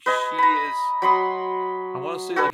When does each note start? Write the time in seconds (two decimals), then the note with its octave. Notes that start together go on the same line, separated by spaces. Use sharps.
0.06 B4 D#5 G#5
0.38 A#5 B5
1.02 F#3 B5 C6 D#6
2.36 F#4 A4 B4 G#5